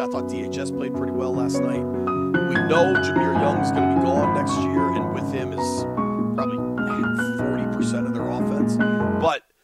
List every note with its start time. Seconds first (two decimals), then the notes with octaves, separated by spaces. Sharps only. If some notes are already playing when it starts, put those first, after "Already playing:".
Already playing: B3 B4
0.13 F#2
0.33 F#3
0.53 C#3
0.73 B3
0.94 F#2
1.14 F#3
1.34 C#3
1.54 B3 C#5
1.74 F#2
1.94 F#3
2.07 D#6
2.15 C#3
2.34 F3 F#6
2.55 G#1 G#6
2.75 C#3 F#6
2.95 F#2 F#6
3.16 F3 A#5
3.35 G#1 G#5
3.55 C#3 F#5
3.75 F#2 F#5
3.96 F3 G#5
4.16 G#1
4.23 B5
4.37 C#3
4.49 C#6
4.56 F#2
4.76 F3 B5
4.96 G#1
5.17 C#3
5.36 F#2
5.57 B3 A#5
5.77 B1
5.97 G#3 C#6
6.18 A#2
6.38 B3 D#6
6.58 B1
6.78 G#3 F6
6.90 D#6
6.99 A#2 F6
7.19 B3 F#6
7.39 B1
7.59 G#3
7.79 A#2
7.99 B3
8.19 B1
8.40 G#3
8.60 A#2
8.79 G#3 F#6
9.00 F#1